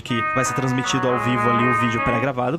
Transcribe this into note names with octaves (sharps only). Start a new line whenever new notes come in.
D#4
B3
F#3
G#3
G#3
D#4
D#4
C#4